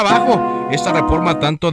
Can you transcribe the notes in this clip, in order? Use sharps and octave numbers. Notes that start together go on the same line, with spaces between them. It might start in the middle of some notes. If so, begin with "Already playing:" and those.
C#2 B2 G#3 B3 F4 F#4
D#4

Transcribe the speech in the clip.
abajo esta reforma tanto